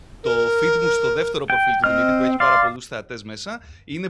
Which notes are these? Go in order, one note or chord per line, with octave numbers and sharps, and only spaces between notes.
A#4
G5
C4 D#5 F6
D5 F5 C6